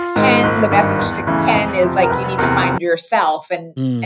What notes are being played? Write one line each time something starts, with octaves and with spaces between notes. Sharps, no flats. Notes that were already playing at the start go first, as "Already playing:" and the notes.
Already playing: F4
G#2 D#3 G#3
G#1
G2 D#3
E2
C#3 E3 A3
F2
C3 F3
A#4
F1 B4
E2 C3 A#4